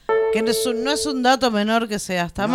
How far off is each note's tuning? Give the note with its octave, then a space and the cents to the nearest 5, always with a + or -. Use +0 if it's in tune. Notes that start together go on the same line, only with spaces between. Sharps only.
A4 +15 C#5 +0 E5 +0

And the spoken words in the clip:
que no es un, no es un dato menor que sea hasta No.